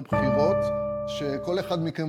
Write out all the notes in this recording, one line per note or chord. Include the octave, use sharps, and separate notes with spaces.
C2 G#2 D5 A5 D6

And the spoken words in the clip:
בחירות, שכל אחד מכם